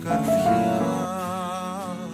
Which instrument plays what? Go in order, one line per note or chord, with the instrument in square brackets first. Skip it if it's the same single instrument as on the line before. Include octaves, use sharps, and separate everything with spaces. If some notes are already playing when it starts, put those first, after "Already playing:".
[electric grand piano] D3 A3 C#4 [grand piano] F5
[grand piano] E5
[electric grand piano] A#2 A3 E4 [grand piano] F5
[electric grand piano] E3 A#3 C#4 E4